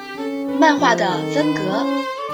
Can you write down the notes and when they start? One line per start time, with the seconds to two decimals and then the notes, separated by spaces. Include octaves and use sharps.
0.17 C#4
0.79 F3
1.10 D#3
1.72 C#4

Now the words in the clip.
漫画的分隔。